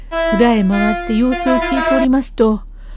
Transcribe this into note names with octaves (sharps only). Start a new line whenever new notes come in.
E4
F4
F4
E4
F4
E4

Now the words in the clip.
裏へ回って様子を聞いておりますと